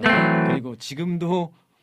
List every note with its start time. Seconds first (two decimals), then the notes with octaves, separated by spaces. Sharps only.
0.06 A3
0.09 C4
0.13 F#3
0.17 E3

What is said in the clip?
네. 그리고 지금도